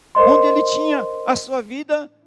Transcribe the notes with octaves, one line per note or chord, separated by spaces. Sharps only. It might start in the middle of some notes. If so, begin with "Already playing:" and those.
A#4 C5 D#5 C6